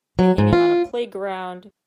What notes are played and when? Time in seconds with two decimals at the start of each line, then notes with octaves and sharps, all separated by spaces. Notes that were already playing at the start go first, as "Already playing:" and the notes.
0.19 F#3
0.38 G#2
0.53 F4